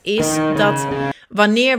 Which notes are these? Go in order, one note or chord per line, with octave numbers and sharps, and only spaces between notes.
D#3
C#3
C#3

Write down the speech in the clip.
is dat wanneer